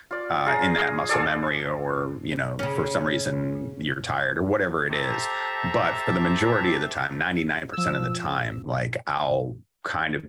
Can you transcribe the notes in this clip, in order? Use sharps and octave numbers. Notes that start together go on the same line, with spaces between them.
F4 D5
F4 G#4 A#5
F4 G#4 A4 D5
C#3 C#4
G4 A4 C5 E5 A5 A#5
F3 E6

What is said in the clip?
uh, in that muscle memory or you know for some reason you're tired or whatever it is. But for the majority of the time 99% of the time like i'll kind of